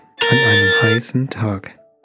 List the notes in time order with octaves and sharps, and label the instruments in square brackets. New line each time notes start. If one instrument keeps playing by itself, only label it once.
[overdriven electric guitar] A#4 [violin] A6